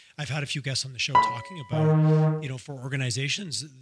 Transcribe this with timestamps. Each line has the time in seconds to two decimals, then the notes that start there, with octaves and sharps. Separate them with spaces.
1.15 B5
1.72 D#3